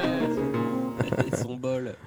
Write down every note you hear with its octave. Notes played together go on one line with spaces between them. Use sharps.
C4 D#4
A#3 D#4
C#3 C#4
A#2 C#4
C4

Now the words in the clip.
Et son bol.